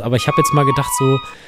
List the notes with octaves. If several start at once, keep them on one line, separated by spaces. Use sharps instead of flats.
D#6
C#6
C#6
A#5
B5
D#6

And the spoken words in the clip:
Aber ich habe jetzt mal gedacht, so,